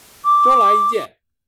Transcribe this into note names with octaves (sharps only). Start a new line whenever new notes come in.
D6